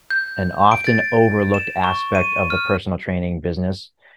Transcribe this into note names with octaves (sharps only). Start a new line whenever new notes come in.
G6
D7
A6
E7
C#6
D#7
F6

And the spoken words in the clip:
an often overlooked aspect of the personal training business.